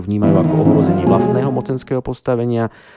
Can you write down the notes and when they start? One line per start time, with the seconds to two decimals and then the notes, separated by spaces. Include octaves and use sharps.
0.23 G1 E3
0.44 D#3
0.65 F2 D3 E3
0.86 F3
1.06 B1 G#3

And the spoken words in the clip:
vnímajú ako ohrozenie vlastného mocenského postavenia,